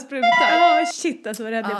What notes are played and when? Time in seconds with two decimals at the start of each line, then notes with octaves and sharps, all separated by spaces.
0.23 F5
0.32 B5
0.41 F5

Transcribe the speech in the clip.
sprutar. Ja, shit alltså vad rädd jag Ja.